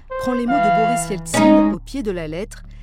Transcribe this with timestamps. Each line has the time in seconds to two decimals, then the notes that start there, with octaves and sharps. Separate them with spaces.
0.10 C5
0.49 E3 F5
1.34 G#3 C#4 D#4 D#5